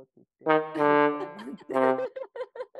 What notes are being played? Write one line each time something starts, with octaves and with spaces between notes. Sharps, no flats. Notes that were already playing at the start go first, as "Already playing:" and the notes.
D#3
D3
C3